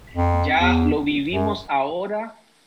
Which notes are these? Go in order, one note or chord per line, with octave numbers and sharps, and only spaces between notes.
F2
E2
F#2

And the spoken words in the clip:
ya lo vivimos ahora,